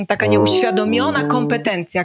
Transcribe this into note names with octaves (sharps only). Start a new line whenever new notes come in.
G#2
F#4
G2
D3